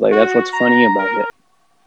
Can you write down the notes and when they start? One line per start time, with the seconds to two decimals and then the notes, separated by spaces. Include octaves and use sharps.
0.12 F#4
0.53 A#5
0.99 A#4